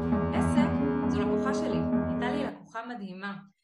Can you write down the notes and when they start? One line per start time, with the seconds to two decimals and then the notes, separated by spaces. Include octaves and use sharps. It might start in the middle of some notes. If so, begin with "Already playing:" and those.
Already playing: E2
0.12 E2
0.34 E2
0.57 E2
0.80 C#3
1.02 E2
1.25 G#3
1.47 G#3
1.70 E2
1.92 E2
2.15 G#3